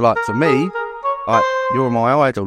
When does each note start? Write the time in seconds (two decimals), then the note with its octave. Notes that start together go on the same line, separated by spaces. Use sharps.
0.16 A#4
0.45 G#4
0.75 A#4
1.04 C#5
1.33 C5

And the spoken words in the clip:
Like to me, like you're my idol.